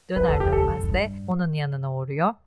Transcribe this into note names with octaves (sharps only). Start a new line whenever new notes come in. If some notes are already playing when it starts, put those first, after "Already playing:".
C3 B4
E2 A4
F2 G4
E2 A4
F2
F2
A2
G2